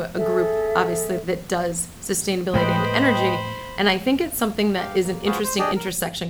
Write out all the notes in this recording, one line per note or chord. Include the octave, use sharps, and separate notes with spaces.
G#4 A4 E5
A2 G#3 B4 C5 D#5 G5 B5
G2 G4 F5
A#3
F4 F#4 G#4 B4 C5 F5
C5
D4 G4 G#4 D5 D#5
A#4